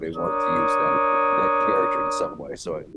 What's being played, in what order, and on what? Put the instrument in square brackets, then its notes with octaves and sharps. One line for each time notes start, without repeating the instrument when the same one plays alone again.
[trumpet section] D4 A#4 C#5 D#6